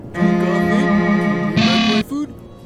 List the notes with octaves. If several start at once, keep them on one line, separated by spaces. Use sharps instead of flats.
F3 G#3
A3 F5